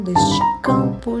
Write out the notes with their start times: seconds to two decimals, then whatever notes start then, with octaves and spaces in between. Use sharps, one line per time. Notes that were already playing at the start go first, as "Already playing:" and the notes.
0.15 G#1 F#2 D3 G3 A5
0.31 B5
0.41 A#5
0.66 C#2 B2 G3 C6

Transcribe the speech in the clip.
deste campo